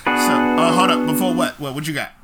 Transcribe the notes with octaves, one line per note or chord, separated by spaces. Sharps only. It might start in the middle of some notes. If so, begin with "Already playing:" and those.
B3 D4 F#4 G#4 B4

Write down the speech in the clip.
So, uh, hold up. Before what? What? What you got?